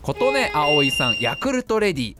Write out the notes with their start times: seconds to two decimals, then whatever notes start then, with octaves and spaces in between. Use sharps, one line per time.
0.16 G#4
0.64 F7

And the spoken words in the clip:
琴音葵さん、ヤクルトレディ。